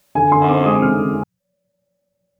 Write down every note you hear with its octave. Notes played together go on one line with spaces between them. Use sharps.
D3 G#5
D3 C6
C4 D6
G#3 D#6
D3 F6
D3